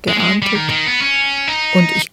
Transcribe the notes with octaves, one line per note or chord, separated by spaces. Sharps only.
G#3
G#3
G3
D#3
D#3
B3
C#4
D#4